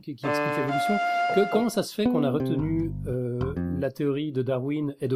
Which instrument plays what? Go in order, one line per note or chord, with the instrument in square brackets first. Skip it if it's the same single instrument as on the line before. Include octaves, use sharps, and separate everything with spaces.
[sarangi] D3
F5
[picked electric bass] B3
C3
G1
E1
F2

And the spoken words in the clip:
qui, qui, expliquent l'évolution. Que comment ça se fait qu'on a retenu euh, la théorie de Darwin et de